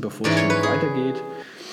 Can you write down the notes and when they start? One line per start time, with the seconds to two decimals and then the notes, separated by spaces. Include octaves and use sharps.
0.24 G#2 E3 G#3 C#4 D5
0.37 C#5
0.50 B4
0.63 G#4